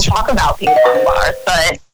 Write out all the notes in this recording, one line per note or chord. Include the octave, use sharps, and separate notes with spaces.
F#5
D#5
B4
C5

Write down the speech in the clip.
talk about ping pong bars, but